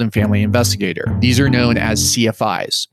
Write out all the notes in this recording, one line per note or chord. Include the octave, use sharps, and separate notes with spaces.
G2 B3
F#2 A2
F1 A3 D4